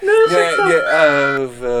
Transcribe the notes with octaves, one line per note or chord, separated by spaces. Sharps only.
E6 A6
E6 F6 D7
F#6 G#6 B6